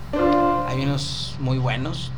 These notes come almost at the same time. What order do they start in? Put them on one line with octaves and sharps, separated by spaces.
D4 C5 F4